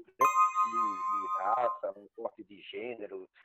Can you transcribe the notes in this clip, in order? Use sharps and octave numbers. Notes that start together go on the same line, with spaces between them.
C6 D#6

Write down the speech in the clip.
né, de, de, raça, um corte de gênero,